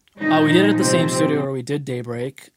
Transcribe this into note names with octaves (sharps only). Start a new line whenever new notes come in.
A#2 D#3 F3 D#4
C3 C4